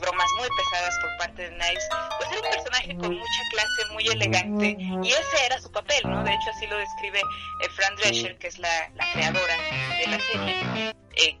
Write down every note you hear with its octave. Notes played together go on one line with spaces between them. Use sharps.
C#6
C#6
F5
G#6
D#5 B6
E5 B5 D#6 E6 G6
D#5 A5 D6
A#5
A#4 D#5 E5 F#5 G5 A5
F3
A#5
F#6
A2
G#3
F#3
C#5
B1
A5
D#6
A#2
F4
C#2
B4
D#4
C3
F4
G#3
C5
G2
F#4
B1
A3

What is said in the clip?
bromas muy pesadas por parte de Niles, pues era un personaje con mucha clase, muy elegante y ese era su papel, ¿no? De hecho así lo describe eh, Fran Drescher, que es la, la creadora de la serie eh,